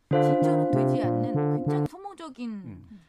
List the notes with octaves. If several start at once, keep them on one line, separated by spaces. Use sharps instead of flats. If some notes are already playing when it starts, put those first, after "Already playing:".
D3 D4 F4 C5 F5
D#3
C3
A#2
D3
D3